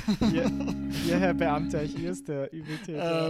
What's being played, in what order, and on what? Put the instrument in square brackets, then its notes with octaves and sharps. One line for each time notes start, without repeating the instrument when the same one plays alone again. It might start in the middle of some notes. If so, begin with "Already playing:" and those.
[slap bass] C#2 [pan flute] C#4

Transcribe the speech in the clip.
Hier, hier, Herr Beamter, hier ist der Übeltäter.